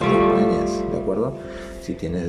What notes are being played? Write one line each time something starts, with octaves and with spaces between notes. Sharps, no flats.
F3 G3 A3